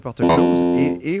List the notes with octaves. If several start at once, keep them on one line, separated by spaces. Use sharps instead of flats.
F2
E2
F2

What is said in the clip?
portes closes et